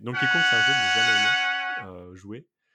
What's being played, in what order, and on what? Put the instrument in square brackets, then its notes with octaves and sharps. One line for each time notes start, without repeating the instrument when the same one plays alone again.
[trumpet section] C#4 F#5